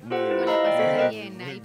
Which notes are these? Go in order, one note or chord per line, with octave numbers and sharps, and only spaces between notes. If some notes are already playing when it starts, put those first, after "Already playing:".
F4 G4 A4 C5 F#5
E4 B4
D#5 F5 A#5 B5 E6
D5 F5 G5
B3 A4 C5 F#5 B6
A#4 D#5 G5 F#6